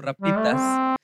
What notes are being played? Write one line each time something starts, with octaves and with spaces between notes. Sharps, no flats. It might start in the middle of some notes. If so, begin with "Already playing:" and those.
G3
A3
C4